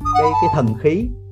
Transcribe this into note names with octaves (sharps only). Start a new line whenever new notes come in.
D#6
F#5
B5
A5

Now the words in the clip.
cái cái thần khí.